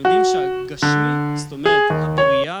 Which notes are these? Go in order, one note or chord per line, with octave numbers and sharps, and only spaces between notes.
F#4
D3
G#4
D#2
C#5